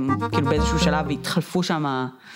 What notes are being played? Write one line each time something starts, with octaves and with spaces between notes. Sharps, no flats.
G#2 G4
A#3
G#2 A#3
A#3
C#2 A#3
F3
C3